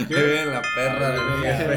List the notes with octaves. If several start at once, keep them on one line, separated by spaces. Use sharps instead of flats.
F6 A6 C7 G7
D#6 A6 C7 D#7 G7
C6 F6 C7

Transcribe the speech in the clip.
¿qué? viene la perra del la jefe.